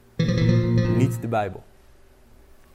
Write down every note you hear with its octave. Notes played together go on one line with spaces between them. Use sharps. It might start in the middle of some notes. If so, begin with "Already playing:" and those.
A#2 E3
F3
E3
A#2
F3
A#2
F3
A#2